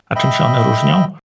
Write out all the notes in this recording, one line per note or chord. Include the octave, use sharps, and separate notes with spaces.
D#5 E5 G5 B5